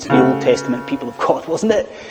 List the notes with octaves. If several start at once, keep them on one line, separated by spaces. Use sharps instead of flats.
C#3 A3 F#5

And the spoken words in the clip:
to the Old Testament people of God, wasn't it?